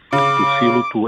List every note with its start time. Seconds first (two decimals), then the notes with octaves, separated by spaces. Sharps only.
0.13 C#3 D6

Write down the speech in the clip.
tú sílu, tú